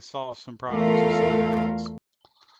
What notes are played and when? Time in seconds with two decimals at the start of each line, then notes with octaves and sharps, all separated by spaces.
0.70 E2 A3 F4 A4 A#4 F5